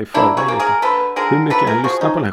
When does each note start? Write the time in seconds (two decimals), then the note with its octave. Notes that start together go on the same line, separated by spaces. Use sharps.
0.14 A#3 D4 E4
0.37 F#4 G#4
0.48 A#3
0.60 G#4 A#4
0.82 D3 A4 B4
1.16 D3 G#4 A#4
1.50 A#3 A4 B4
1.67 G#4 A#4
1.84 F3 F#4 G#4
2.01 C#4 D#4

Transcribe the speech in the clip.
i förväg lite. Hur mycket jag än lyssnar på den här